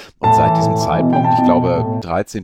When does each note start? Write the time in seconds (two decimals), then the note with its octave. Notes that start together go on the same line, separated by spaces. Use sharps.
0.23 A2 A5
0.43 E3
0.62 A2
0.80 E3
0.99 B2
1.13 G5
1.24 A5
1.38 B2
1.76 A2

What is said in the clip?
Und seit diesem Zeitpunkt, ich glaube 13.